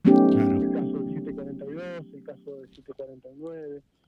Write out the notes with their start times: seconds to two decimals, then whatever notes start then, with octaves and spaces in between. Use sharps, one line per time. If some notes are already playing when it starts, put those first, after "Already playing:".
0.05 F#3 A3 B3 C#4 D#4 G4